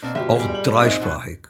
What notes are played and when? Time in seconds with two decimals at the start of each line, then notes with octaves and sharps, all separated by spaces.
0.02 B2 A#3 C4 D4
0.15 G1 B2 F4 G4 E5
0.36 G3 G#4
0.55 F#7
0.81 F#3 G#3 C4 D#4 D#5 E5
1.00 B2 F#3 B3